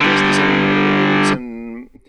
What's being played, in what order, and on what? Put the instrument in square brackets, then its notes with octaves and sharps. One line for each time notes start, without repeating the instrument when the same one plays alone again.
[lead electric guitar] D3 G3